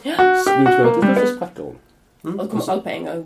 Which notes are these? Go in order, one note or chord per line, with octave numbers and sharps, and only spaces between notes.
F#4
G4
F#4
A#3
G3
B3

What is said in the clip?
sprutrød. Til slutt så sprekker hun. Og så kommer alt på en gang.